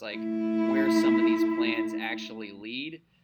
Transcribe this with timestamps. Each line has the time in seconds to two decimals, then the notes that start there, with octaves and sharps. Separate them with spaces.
0.14 A3 E4